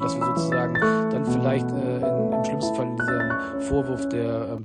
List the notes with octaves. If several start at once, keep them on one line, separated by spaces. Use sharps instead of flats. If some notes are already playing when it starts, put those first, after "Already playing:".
Already playing: E3 C#4 B5 C#6 E6
B5 E6
E3
E6 A6
A6
A3 C#6 F#6
B2
C#4
B4 E5
A3
E5 A5
E4 E5 A5
F#6
C#4 E6 A6
A6
C#6 F#6
C#4
C#4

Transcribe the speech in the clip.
dass wir sozusagen dann vielleicht äh, in, im schlimmsten Fall in diesem Vorwurf der ähm,